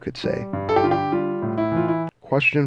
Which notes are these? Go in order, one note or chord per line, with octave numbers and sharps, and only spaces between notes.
G3
G2
A4
G4
D3 F4
G4
G3 F4
A2
E4
E3 F4
E4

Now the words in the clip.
could say. Question